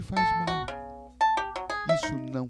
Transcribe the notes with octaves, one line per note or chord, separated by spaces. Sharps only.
A4
F#4
C#3
A5
G4
F#3
G#4
E5
D#4